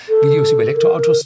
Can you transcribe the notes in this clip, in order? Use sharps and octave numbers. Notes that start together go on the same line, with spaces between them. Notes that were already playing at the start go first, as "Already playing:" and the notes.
A4
A#4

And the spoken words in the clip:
Videos über Elektroautos